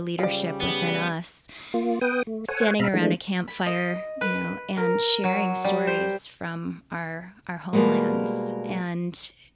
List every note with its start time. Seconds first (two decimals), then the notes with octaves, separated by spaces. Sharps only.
0.19 C#3 F3 G3 D5
0.60 B3
1.74 A#3 F4
2.01 B3 B4 G5 D#6
2.27 A3
2.49 A4 C5 C#5 F#5 G#5
2.79 B2 C4 E5 F5 A#5 B5
2.93 E3 G#3 A3 D4
3.48 B5
3.66 D#5
4.21 B4
4.77 A#4
5.24 F#3
5.64 G3
5.87 C5
7.73 B2 G3 G#3 A#3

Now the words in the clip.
leadership within us. Standing around a campfire, you know, and sharing stories from our our homelands and